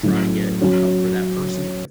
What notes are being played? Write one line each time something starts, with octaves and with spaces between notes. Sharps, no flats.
A2 F#3 C#4
F#3 C#4 F#4